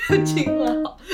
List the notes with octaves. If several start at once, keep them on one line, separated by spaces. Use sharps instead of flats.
D#3
D#4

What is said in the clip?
有进化好，